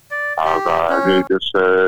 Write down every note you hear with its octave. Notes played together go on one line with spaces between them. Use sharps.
D5
G4
C#4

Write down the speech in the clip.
aga nüüd just